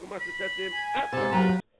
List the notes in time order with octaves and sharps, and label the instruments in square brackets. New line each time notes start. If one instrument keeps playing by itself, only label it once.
[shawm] B5
[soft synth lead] G#5
[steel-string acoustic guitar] G#2 C3 [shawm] A4
[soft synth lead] F#3 [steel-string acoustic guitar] F4 G5 A#5 [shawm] B4